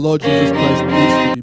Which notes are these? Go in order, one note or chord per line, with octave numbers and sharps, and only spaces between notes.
F2 C#3 G3 A#3 C#4
C4 D#4
C4 D#4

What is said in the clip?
Lord Jesus Christ needs to be